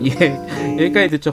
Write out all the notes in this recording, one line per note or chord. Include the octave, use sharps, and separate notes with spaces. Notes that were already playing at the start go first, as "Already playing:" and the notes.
Already playing: G2 D3 F3 B4
G2 F4
D3 F3 G#4